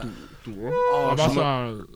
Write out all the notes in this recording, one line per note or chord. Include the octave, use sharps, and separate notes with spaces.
B4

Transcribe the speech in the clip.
肚肚哦腊八什么蒜